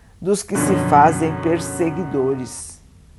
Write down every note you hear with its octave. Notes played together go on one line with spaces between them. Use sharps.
F#2 B2 D3 F3 C#4